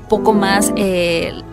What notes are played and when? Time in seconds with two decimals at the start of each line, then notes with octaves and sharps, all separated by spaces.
0.14 G3 B3
0.33 F3 A3
0.53 B3 D4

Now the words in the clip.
poco más eh,